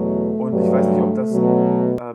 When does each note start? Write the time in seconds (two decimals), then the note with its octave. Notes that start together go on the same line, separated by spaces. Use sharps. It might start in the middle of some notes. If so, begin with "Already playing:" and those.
Already playing: E2 B2 F#3 A3
0.51 G2 F#3
1.30 B2 F#3